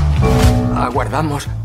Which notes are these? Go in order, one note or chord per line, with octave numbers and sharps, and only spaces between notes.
B1 A4 C#6 D7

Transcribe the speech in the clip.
¿Aguardamos